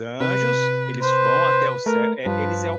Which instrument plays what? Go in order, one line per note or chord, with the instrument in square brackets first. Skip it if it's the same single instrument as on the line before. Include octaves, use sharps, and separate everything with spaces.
[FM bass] C3 [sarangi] B4
[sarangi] B4 [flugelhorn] C5
[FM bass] A3 [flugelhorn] A#4
[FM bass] G2 [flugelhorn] F3 [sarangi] B4